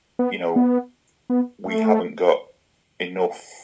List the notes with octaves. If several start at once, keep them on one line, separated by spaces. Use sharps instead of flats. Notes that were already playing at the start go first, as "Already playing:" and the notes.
B3
B3
B3
A3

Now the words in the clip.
you know we haven't got enough